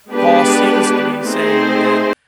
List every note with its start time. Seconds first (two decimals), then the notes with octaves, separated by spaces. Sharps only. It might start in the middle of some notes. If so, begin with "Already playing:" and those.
0.10 G#3 B3 D4 G4 B4
1.25 A3 C4 D#4 G#4 C5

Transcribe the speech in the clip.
Paul seems to be saying then